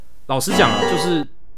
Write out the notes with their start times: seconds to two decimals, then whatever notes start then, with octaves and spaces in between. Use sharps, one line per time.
0.50 B1 F#2 A#3 B3 C#5 B5
0.81 G4 A#4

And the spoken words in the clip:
老实讲啊，就是